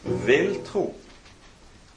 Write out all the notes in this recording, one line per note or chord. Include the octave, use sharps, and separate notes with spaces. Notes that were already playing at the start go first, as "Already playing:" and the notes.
E2 B2 F#3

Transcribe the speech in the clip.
vil tro,